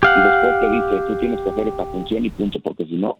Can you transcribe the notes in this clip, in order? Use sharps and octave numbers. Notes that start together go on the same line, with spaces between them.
G4 F5 F#5